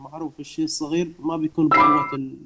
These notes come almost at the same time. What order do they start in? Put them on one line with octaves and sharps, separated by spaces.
E6 C7 B5 D6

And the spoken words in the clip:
معروف الشيء الصغير ما بيكون بقوة